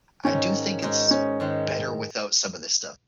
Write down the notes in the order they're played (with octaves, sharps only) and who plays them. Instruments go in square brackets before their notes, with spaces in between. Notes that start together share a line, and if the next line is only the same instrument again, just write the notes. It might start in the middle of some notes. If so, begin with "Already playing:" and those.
[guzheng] G#2 D#3 F#3 D#4 F#4 [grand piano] C#4
[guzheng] G#2 G#3 D#4 F#4
[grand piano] C#4
[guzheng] G#2 D#3 G#3